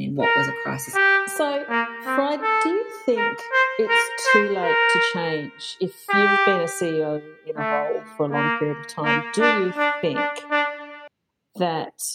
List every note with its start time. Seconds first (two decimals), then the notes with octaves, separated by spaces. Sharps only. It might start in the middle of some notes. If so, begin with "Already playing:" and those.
0.21 A#4
0.94 G4
1.69 A#3
2.06 C4
2.42 A4
3.16 A#4
3.52 C5
3.89 A#4
4.26 C5
4.63 A#4
6.10 G4
7.57 A3
8.31 A#3
9.04 A#3
9.41 D4
9.77 D4
10.15 D4
10.51 D4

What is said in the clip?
in what was a crisis. So, Fred, do you think it's too late to change. If you've been a CEO in a role for a long period of time, do you think that